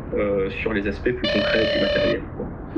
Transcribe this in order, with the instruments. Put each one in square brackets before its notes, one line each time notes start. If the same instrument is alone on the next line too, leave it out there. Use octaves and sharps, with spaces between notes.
[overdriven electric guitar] D5 D#5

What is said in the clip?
sur les aspects plus concrets et plus matériels.